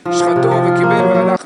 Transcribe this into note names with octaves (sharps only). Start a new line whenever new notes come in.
F3
F3
C3
F3
F4
A#3
F#3
F#3